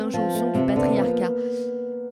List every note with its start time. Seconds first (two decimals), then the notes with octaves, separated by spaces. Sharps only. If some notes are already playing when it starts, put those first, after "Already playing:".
Already playing: B3 C4
0.14 F3
0.35 A3
0.55 C3
0.76 D3 B3
0.92 F3 B3
1.03 A#3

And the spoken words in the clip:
injonctions du patriarcat.